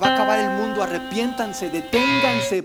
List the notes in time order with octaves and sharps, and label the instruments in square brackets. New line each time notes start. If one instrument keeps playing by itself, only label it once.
[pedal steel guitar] C4
[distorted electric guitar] C#5 B5